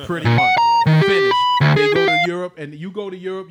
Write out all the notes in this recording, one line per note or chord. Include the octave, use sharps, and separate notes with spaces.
A#2
F#5
A#5
D#3
G4
B5
D2
G#4
G4
F5